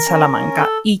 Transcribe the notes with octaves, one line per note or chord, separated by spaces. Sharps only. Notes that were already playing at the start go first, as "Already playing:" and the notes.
Already playing: A#4
C#4
C#4
A4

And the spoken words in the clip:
Salamanca y